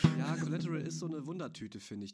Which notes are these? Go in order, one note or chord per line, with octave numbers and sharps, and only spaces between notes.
D#3 E3 G3 B3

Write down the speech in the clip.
Ja, Collateral ist so eine Wundertüte, finde ich.